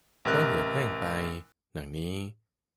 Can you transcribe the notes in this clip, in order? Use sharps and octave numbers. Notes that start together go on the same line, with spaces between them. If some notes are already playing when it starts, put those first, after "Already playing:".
A1 C3 A#4 F#6